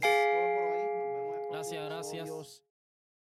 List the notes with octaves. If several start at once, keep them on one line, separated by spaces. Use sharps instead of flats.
G#4 F5 G#5 C7